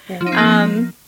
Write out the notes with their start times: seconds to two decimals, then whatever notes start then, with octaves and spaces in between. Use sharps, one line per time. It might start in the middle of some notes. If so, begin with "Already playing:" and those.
0.21 F3
0.26 D#4
0.32 C4
0.38 A#3
0.44 F3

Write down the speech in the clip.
Um,